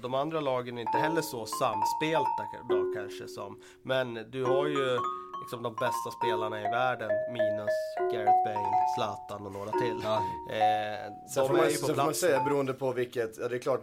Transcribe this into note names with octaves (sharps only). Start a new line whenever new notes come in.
A5
D#4 A4 C#5 A#5
C6
A5
A#5
A5
A#5
C#4 F#4 C5
C#4 F#4 C5 C6
D#6
C#6
D#6
C#6
C6
A#5
C6
F#4 C5 A#5
F5
D#5
D#5
D#5
F#4 C5 F5
F#5
A#5
A5
F#5
A5
D#4 F#4 C5 A#5
A#5
F#5
F4 A#4 C#5
A5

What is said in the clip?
De andra lagen är inte heller så samspelta då kanske som. Men du har ju liksom de bästa spelarna i världen minus Gareth Bale, Zlatan och några till. Ja. Eh, sen får man, sen får man säga beroende på vilket, ja, det är klart